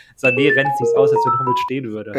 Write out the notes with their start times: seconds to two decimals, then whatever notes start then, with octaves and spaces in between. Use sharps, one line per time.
0.25 E7
0.37 G#4
0.50 A6
0.65 G#5
0.82 A#4
0.96 A4
1.16 A#5
1.27 E6
1.47 B5